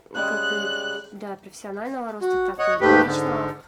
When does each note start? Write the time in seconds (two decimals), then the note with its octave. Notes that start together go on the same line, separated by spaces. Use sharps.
0.15 C#3 G3 G#3 F#6
2.22 F#4
2.59 C#5 D#5 F#5
2.81 D#2 G#2 A3 G4 B4
3.04 G#2 D3